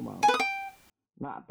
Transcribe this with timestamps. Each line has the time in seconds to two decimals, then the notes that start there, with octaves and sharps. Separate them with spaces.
0.23 G#5
0.28 B4
0.34 D#6
0.40 G5